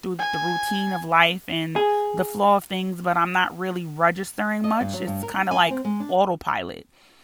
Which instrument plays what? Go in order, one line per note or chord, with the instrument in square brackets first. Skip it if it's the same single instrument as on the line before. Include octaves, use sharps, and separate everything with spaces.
[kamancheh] G#5
[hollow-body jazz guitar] G#4
[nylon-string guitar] D#5
G2
F#3
G2
A#4
D#4
G#5
C4
G#3
D4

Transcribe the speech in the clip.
through the routine of life and the flow of things, but I'm not really registering much. It's kind of like autopilot.